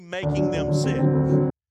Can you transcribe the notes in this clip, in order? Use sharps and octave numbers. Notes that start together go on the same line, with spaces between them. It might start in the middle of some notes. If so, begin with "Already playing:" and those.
D2 D4
D3 F#3
D2
D3 F#3
D2 C4
D3 F#3 C4
D2
D3 F#3